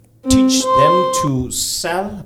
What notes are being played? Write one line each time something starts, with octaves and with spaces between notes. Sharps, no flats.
C4
C5 C6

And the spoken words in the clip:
teach them to sell?